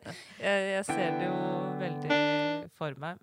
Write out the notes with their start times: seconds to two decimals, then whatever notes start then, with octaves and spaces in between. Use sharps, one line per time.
0.89 D3 E3 B3 G5
2.10 D4